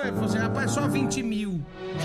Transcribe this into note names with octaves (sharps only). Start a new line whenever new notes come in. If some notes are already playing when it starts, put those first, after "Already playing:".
G2
A2
G2
A2
A#2
A#2
D3
G3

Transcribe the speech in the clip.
Ele falou assim, rapaz, só 20 mil.